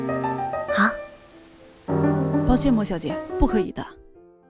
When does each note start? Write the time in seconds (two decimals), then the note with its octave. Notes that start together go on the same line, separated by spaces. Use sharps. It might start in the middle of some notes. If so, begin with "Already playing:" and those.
Already playing: C3 A#3
0.09 D#5
0.24 A5
0.38 G5
0.53 D#5
0.68 D5
1.88 F#2 D#3 G3 D#4
2.03 D4
2.18 C4
2.33 D4
3.10 D#4
3.30 F#4
3.49 F#4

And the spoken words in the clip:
好。抱歉，莫小姐，不可以的。